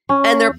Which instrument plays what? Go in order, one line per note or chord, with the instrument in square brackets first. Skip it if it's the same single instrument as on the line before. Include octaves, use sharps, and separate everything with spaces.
[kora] C#4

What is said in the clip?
And there are Yep.